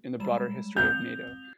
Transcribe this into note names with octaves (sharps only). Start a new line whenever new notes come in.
G3 G#3 E7
C4 G6 F7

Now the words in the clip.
in the broader history of NATO,